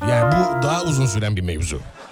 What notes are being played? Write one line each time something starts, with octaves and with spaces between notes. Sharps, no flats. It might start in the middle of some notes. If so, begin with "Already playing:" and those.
D4
D#5
F4
E4
A#4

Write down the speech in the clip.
Yani bu daha uzun süren bir mevzu.